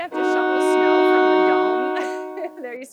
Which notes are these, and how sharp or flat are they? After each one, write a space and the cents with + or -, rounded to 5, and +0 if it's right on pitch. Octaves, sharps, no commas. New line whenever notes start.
D#4 +0 F#4 +0